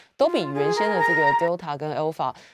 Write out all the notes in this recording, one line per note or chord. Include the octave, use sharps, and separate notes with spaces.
F4
G#4
A#4
A#5